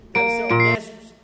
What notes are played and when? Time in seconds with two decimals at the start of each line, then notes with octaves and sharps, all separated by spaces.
0.15 A#3 D7
0.50 A#2 D7
0.60 C7